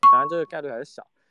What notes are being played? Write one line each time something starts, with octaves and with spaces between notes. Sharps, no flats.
C#6